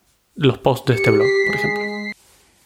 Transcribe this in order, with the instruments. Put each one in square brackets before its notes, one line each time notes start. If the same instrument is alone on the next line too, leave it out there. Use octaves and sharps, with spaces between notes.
[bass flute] G4 [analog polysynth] C#7
[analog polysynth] B6 C7
[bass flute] G#3